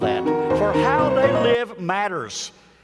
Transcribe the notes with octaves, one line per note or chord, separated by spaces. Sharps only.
F2 F#4
D#3 A#4
D#2 C5
D#3 A#4
C2 C5
C5
A#2 C#5
D#5